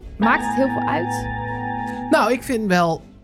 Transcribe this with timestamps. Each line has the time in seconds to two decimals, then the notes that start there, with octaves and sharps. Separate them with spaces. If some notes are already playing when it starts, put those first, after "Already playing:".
0.21 A2 B3 G5 G#5 A#5 A6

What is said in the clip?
maakt het heel veel uit? Nou, ik vind wel